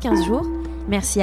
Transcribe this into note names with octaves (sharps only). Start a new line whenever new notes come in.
E4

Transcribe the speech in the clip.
15 jours. Merci